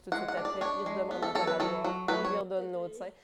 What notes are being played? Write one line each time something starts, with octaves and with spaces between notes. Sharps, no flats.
G#3 F#5
F#5
D4
D5
D4 C#5
G#3
B3
A4
F#3 A4
B4
F#3 A4
F#3
F#3 B4
C#5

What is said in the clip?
tout de suite après, il redemande encore à boire, on lui redonne notre sein.